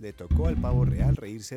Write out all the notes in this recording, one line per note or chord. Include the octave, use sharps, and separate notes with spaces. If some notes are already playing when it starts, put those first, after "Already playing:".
D#2
B3
G1
C2
D1
C2